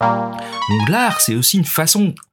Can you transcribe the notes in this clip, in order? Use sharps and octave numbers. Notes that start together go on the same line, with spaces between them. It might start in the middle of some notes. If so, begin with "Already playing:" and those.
A#2 G3 A#3
C#6
B5
A#5
G#5
G5
D#5